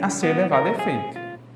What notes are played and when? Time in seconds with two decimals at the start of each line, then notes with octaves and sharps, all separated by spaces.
0.23 B3
0.53 A#4
0.79 G#4
1.16 F4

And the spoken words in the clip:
a ser levado a efeito.